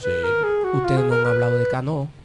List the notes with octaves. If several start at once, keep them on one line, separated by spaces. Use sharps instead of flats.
B4
A#4
G#4
F#4
F4
G#4
A#4
B4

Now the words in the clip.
Sí. Ustedes no han hablado de Cano.